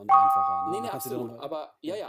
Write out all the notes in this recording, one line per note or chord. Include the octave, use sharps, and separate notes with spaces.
G5 C#6 D#6